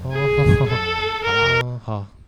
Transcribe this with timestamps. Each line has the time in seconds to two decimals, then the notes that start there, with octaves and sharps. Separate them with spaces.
0.12 G#4
0.68 A4
1.24 A#4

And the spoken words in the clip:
哦。好不好？嗯、好，